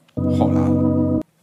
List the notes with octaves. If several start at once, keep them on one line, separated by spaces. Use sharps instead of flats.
F#2 C#3 B3 D#4